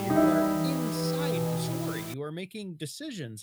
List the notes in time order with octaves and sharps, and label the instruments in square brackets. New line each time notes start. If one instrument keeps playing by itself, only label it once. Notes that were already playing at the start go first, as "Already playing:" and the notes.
Already playing: [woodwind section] G3 [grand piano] G4
[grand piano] D#4
[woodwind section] E3 [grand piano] E4
[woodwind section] E3
E3
B2
E4